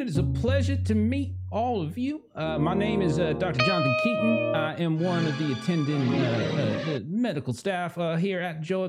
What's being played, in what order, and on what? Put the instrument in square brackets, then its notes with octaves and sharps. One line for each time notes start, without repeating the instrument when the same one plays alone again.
[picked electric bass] D#2 C3 C#4
F#2
[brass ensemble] D#2 A#2
[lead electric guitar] D#5
[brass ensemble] A#2 D#4 D5
[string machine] C3 A3 G#5 D6 F#6 G#6
D6
E3 B3 C#4 F4 G#4
A#2 D#3 G3 A#4 D#5 B6
C4 C#5 D5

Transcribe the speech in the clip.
It is a pleasure to meet all of you. Uh, my name is uh, Dr. Jonathan Keaton. I am one of the attending uh, uh, the medical staff uh, here at Joy